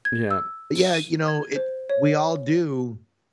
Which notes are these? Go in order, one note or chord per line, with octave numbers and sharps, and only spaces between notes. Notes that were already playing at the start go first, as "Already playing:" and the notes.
G#6
E6
D#7
G#6
C5
C#5